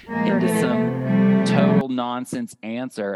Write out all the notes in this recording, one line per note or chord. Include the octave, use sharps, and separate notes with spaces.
A#2 F3 G#3 A#3
A3 B3
C3 F3
G3 A3
C3 F3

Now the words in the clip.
into it. some total nonsense answer.